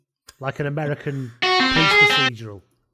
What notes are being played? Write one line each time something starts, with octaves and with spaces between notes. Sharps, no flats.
F#4
C4
G3
G#4
C4